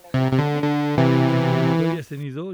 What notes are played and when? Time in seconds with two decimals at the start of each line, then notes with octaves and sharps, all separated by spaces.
0.14 C3
0.32 C3
0.39 D3
0.63 D3
0.98 C3 E3